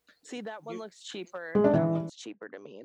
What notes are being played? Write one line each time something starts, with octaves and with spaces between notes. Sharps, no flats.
G#3
D4
E3